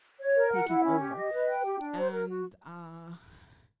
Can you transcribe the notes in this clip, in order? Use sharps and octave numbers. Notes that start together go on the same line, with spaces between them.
C#5
A#4
F#5
E4
C#4
G4
D#5
B4
G5
G4
D4
C5
A#4
F#4